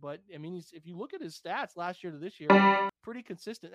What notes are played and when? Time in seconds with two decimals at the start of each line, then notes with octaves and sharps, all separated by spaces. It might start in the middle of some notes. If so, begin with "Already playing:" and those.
2.50 G3